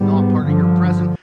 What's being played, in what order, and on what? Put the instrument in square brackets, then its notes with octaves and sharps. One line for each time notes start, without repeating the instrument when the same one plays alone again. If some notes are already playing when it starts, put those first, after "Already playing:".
Already playing: [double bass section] G#2 G3 B3
G2 D3 F3